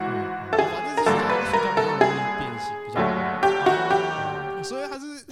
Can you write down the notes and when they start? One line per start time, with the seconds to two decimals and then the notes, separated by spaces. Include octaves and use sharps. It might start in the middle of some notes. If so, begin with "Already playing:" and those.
Already playing: G#1 G#2 E3 F#4
0.53 A4
0.59 G#4
0.97 A#4
1.06 G#1 G2 D3 G3 A#3 A4
1.30 B4
1.53 A#4
1.77 A4
2.01 G#4
2.96 D#2 D3 F#3 A3
3.43 G4
3.66 F#4
3.91 G4